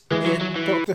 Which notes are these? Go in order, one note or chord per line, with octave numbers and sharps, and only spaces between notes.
E3 G#3
F#3
F#3
E3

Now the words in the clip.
in Doctor